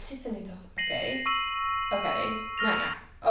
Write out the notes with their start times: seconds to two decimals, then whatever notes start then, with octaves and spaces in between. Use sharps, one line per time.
0.78 A#6 C7 D#7 F#7
1.26 C#6 E6 D#7 F#7
2.58 F6 A#6 F7